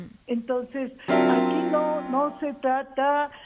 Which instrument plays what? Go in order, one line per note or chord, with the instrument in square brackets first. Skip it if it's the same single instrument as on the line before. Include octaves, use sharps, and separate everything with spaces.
[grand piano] F#3 C4 D4 F4 A#4 E5